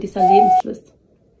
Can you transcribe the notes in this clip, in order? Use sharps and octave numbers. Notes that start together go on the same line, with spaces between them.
F#5
G5
F#5